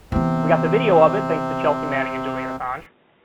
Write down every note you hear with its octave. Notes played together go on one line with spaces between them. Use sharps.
C3 E3 B3 C4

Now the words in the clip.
We got the video of it thanks to Chelsea Manning and Julian Assange.